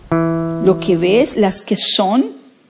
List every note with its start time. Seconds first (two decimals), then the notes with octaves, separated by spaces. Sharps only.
0.12 E3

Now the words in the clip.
Lo que ves, las que son,